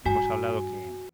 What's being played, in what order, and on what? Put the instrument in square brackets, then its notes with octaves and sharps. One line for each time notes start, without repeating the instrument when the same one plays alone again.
[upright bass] G2 [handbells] F#4 G#5